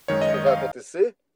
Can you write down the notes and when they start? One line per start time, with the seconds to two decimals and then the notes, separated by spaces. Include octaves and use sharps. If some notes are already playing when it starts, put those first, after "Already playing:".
0.08 F#2 D#3 G#3 C#5
0.21 D#5
0.34 D#5
0.46 F5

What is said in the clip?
isso não vai acontecer?